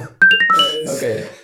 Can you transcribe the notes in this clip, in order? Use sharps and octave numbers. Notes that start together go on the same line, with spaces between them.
G6
F7
A#6
E6
F#7